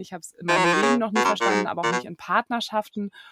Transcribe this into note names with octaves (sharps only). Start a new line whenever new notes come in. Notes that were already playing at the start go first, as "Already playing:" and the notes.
F3
F#3
F3
D#3
C#3
B2
F#2
A#2
G#2
A#2
B2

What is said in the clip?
Ich habe es in meinem Leben noch nie verstanden, aber auch nicht in Partnerschaften.